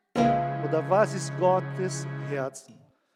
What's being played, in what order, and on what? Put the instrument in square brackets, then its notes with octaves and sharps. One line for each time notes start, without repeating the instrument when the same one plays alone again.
[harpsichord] A#1 A#3 [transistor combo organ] C#3 [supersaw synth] F3 G#3 E4 [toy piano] B4 F5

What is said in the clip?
oder was ist Gottes Herzen?